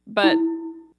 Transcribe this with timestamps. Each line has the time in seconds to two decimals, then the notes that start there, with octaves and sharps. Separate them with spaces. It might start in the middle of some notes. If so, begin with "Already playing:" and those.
0.24 E4